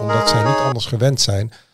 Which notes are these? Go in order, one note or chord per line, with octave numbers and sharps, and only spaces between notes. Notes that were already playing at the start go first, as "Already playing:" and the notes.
Already playing: G#3
G#4 A#4
D#4 A#4
G#4 C#5